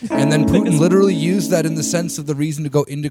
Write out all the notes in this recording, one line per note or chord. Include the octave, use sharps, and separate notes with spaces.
A3 C#4 D#4 E4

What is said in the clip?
And then Putin literally used that in the sense of the reason to go into